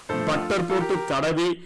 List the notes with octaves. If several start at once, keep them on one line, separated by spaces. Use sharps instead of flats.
G2 F3 A3 A4 C5
F4 A4
F4
F4 A4
G4 A#4
G4 A#4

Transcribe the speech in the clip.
பட்டர் போட்டு தடவி